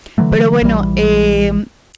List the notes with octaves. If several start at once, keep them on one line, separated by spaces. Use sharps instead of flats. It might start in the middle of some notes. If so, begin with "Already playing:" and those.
D3 E3 F#3 A3
A#1 E3 G3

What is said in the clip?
Pero bueno, eh,